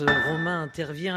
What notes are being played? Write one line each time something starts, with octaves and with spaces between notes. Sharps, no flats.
A6